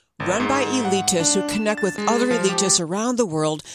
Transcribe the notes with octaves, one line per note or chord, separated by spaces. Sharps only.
G#1
G#2
F#5
D4
E7
A6
G#3
F3
G4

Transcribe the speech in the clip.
run by elitists who connect with other elitists around the world.